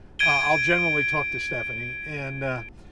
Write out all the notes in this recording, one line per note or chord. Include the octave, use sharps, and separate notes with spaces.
G#6 D7 D#7 G7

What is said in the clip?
uh, I'll generally talk to Stephanie, and uh,